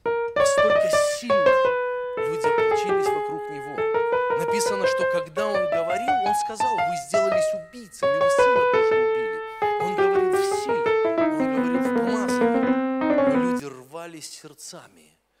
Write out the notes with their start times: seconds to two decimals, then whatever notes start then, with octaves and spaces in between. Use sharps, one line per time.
0.06 A#4
0.36 D5
0.40 C#5
0.58 D5
0.70 D5
0.75 D#5
0.93 D5
1.30 C#5
1.46 C5
1.65 B4
2.17 A4
2.44 A#4
2.58 A4
2.71 G#4
2.89 G4
3.06 G#4
3.78 A4
3.94 A#4
4.12 B4
4.30 A#4
4.48 A#4
4.66 B4
4.84 C5
5.01 C5
5.37 C#5
5.55 D5
5.72 E5
5.90 F5
6.08 F#5
6.26 G#5
6.60 A5
6.78 F5
7.14 E5
7.32 D#5
8.03 C#5
8.21 C#5
8.39 B4
8.56 B4
8.73 A4
8.91 A4
9.62 G#4
9.80 G#4
9.98 G4
10.15 F#4
10.33 G4
10.51 G#4
10.69 A#4
10.86 A4
11.05 E4
11.18 E4
11.21 D#4
11.40 C4
11.57 B3
11.74 C4
11.85 B3
11.95 A#3
12.07 B3
12.28 B3
12.41 A#3
12.54 C4
12.63 B3
12.67 C4
13.01 D#4
13.10 D4
13.18 C#4
13.27 C4
13.34 B3